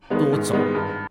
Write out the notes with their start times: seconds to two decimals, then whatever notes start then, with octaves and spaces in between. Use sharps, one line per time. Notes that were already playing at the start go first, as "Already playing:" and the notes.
0.10 D#3 G#3 B3
0.33 G#2
0.53 D#3 G#3 B3
0.75 G2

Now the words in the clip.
多种，